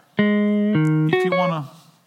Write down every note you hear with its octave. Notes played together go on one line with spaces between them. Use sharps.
G#3
D#3
F#4
C#5